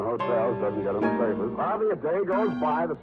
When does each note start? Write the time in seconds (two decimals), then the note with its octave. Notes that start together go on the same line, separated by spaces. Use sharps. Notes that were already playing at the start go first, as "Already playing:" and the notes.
0.19 C2 G3 C#5 D5 A5 C6
1.02 A3 A#3 D#4 F4 A#4 G#5
2.32 B3 G5